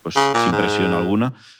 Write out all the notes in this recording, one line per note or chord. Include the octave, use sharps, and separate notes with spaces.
C#3
A#2
G#2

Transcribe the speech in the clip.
pues, sin presión alguna,